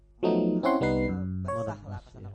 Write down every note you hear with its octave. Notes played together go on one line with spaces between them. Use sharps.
F3 F#3 A3 B3 D#4
C4 C#4 E4 C#5 F#5 C6
C2 G3 B3 D#4 B4 C7
F#2
C#5